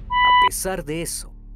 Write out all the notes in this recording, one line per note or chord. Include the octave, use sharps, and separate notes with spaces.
B5